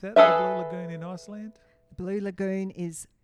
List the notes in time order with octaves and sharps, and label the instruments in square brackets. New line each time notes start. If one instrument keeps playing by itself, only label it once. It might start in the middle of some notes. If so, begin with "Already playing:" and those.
[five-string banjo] G#4 A4 B4 E5